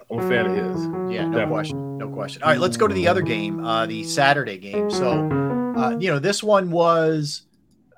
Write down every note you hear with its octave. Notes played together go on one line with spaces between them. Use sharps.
F#3
F#3
F#3
E3
F#3
E3
D#3
C#3
B2
A#2
F#2
G#2
E3
G#3
F#3
D#3
C#3
B3
A#3